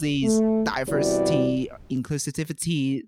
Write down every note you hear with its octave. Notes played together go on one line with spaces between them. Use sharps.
A3
E2 C3 G3 E4 F#4 D5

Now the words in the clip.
these diversity, inclusivity,